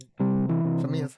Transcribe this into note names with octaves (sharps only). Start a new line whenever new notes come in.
C3 G3
E3
C3